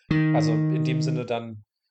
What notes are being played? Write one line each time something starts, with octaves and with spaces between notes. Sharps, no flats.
D#3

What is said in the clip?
Also in dem Sinne dann